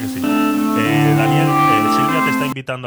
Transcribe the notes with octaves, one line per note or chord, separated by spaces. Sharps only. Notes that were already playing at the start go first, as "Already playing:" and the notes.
Already playing: C4
A3 D4
A3
D3 E4
C4
D4 G4
A3
C4 C5